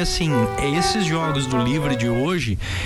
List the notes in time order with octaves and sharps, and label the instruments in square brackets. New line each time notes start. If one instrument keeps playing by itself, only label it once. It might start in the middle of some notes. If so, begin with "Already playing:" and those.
Already playing: [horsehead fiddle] F#4
[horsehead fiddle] G4 [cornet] B4
[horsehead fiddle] F#4 [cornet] G4
[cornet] C#4 [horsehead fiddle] A4
[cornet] A3 [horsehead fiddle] B4
[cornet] B3 [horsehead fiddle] C#5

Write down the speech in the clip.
assim, esses jogos do livre de hoje